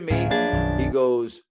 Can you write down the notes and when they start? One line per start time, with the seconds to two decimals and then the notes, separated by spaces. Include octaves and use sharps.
0.10 D1 F#2 A2 F3 C#4 G#4
0.31 A#3 D4 G#4 B4 G#5 A6
0.53 B1 F#2 D#3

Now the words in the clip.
me, He goes,